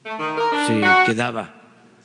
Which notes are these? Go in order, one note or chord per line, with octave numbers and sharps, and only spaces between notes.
A3
D#3
A#4
D4
F#4